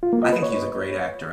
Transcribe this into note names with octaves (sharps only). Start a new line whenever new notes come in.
F4
A#3
D#5
B4
C#5